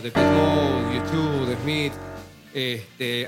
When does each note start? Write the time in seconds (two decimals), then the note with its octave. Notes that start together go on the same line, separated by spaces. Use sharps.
0.15 F#1 F#2 D4 D5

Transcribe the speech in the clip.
Depeche Mode, YouTube, The Smith, este,